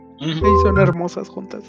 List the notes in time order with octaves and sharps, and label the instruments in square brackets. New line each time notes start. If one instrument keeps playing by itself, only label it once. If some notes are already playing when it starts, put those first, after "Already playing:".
[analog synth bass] E2 [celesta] G4 B4 C6
[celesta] G#4
[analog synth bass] C#3 [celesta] F6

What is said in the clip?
Y son hermosas juntas.